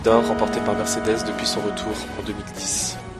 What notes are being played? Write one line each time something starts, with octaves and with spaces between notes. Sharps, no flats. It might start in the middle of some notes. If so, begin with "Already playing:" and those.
A#3 E4 G#4 D#5 F#5